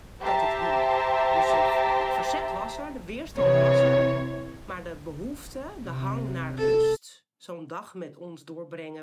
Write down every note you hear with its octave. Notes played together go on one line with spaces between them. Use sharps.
G4 C5 E5 A5 A#5
C3 E3 C#5
C3
A4